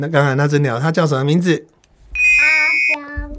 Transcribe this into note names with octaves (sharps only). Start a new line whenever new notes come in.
D#7
C7
D7
C#7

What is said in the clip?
那刚才那只鸟它叫什么名字？阿香。